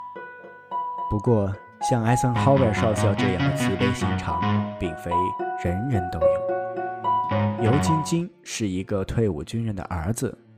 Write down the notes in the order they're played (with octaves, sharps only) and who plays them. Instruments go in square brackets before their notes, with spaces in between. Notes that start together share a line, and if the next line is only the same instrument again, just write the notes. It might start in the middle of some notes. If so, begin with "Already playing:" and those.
Already playing: [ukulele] B5
B4
B4
B5
B5
B4
B4
G#5
G#5
[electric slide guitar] G#2 [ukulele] B5
[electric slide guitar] F#2
[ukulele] F#4
[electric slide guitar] F#2
[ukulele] D#5
[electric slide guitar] G#2
[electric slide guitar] B2 [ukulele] F#4
[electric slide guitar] C#3
[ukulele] D#5
[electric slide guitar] B2
[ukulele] F#4
[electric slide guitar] B2
[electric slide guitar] F#2 [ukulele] F#4
[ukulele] B5
[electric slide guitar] G#2
[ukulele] D#5
F#4
B5
F#4
F#4
F#4
C#5
F#4
F#4
B5
[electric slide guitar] G#2 [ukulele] C#5
[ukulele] F#4
[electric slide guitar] G#2
F#2
[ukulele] B5